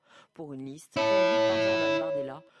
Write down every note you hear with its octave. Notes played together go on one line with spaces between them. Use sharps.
E4 C#5 A5